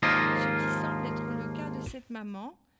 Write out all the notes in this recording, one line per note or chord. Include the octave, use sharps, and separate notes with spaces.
D#2 G#2 F3 A#3 F4 D#5